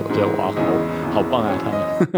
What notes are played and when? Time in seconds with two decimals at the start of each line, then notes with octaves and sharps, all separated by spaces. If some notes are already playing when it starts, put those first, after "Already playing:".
Already playing: G#2 E3 D#5
0.10 G#2 E3
0.56 E2 C#3 E3 D#5
1.03 E2 C#3 E3
1.48 F#2 E3 C#5
1.72 D#5